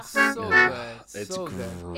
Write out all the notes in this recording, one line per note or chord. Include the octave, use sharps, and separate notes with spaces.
A3 C#4 G4 C#5
B3 F#4 A4